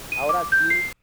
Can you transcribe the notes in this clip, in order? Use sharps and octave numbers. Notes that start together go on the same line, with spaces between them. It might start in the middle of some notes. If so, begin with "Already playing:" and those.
D#7
D6
G6
C7